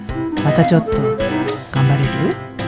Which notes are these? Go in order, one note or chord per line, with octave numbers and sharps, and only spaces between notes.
E4
D#4
D#5
F5
A3
A4
A4
C#5
D#4
G#4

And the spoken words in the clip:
またちょっと頑張れる？